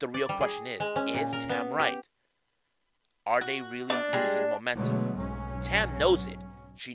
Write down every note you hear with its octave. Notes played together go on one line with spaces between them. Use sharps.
D5
G3
G#4
G#3
C#4
A#2
A#4
B3
G4
F#4
D4
G3 G#3
B2 D3 F#3 G#3 A3 B3
B1 G#2 F#3 C#4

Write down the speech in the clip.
the real question is is Tam right? Are they really losing momentum? Tam knows it. She